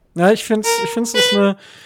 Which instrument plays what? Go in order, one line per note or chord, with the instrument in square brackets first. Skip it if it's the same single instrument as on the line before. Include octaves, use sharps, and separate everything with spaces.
[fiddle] A#4
B4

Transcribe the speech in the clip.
Ja, ich finde es ich find's ist eine,